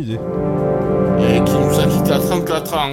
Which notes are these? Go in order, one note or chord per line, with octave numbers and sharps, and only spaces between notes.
B1 F#2 D3 F3 G3